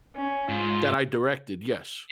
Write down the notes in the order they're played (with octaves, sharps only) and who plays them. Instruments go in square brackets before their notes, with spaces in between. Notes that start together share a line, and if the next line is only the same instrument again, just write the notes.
[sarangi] C#4
[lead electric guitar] G#2 [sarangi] F4